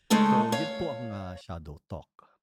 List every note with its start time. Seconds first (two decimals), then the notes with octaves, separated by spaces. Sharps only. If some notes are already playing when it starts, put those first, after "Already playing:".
0.10 C#3 G#3 A3 D#4 A4
0.52 C#5 F5